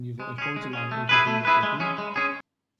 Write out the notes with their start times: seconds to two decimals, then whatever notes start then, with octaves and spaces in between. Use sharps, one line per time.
0.20 G#3
0.38 C#4 G#4
0.56 G#3
0.73 C#4 G#4
0.91 A3
1.09 E4 G#4 B4
1.27 A3
1.45 E4 G#4 B4
1.63 G#3
1.80 C#4 G#4
1.98 G#3
2.16 C#4 G#4